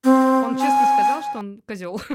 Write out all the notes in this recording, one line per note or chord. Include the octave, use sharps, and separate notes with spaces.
C4
G#5